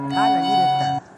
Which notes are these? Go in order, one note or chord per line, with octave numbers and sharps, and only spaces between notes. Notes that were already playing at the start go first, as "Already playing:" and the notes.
Already playing: C#3
F#5
F#5